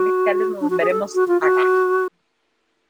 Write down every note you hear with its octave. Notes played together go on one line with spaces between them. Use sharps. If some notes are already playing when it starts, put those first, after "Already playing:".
Already playing: F#4
D4
F#4
G#4
A4
F#4
F4
F#4